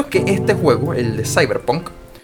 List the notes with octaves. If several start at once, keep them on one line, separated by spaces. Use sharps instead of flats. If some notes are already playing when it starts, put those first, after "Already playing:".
G2 B2 D3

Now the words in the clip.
es que este juego, el de Cyberpunk,